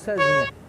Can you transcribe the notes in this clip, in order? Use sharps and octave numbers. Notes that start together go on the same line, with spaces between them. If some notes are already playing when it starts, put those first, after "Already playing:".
C#5